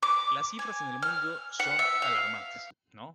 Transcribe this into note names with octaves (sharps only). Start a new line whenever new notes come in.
D6
G#5
F6
F#5
E5
F5